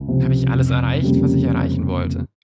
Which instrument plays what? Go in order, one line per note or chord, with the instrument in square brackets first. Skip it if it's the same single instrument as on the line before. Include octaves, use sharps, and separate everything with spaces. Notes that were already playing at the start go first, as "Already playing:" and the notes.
Already playing: [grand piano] C#2
C3 F3
F1
F2 C#3 G3 A#3